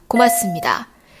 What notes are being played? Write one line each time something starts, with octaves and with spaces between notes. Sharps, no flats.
F5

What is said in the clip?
고맙습니다.